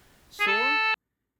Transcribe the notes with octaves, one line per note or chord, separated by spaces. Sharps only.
G#4
A4